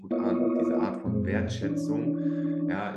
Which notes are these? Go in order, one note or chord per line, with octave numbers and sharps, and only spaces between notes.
A#3 B3 E4 F4 C#5 D#5
F#2 A#2 G#3 C4
E3 C#4 D4